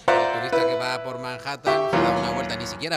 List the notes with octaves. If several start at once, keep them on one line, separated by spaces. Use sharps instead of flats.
F4 C5 D5 E5 F#5 A#5
E4 B4
G4 E5 C#6
D#2 E3 F#3 F4